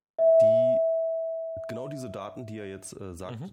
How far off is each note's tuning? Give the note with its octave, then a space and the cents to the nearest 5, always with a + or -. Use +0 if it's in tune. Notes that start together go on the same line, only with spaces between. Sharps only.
E5 -15